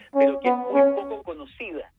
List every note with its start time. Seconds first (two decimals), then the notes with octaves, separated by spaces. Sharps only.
0.15 C#4
0.45 B3
0.74 C#4